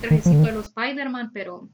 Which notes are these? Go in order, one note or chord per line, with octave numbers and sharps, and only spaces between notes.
D#3
F3
D3
D#3